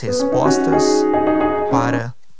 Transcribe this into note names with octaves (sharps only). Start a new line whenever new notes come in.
B3
C#4
D#4
C#4 F#4
D#4 G#4
D#4 G#4
D#4 G#4
D#4 G#4
C#4